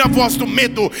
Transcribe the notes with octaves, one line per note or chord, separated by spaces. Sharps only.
D2 C3 B3 C#4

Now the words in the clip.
a voz do medo,